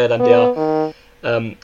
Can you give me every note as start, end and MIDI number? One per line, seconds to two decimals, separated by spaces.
0.20 0.49 59
0.56 0.84 51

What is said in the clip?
ja dann der ähm,